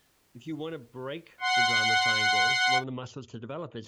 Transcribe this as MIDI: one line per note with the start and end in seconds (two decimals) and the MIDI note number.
1.41 2.78 78
1.41 2.78 84